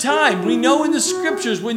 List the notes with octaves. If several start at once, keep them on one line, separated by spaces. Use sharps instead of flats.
G#4
F#4
E4
E4
E4
F#4
G#4
F#4